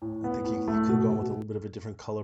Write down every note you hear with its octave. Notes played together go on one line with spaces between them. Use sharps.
A2
B3
A2
A3
B2
B2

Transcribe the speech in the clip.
I think you, you could have gone with a little bit of a different color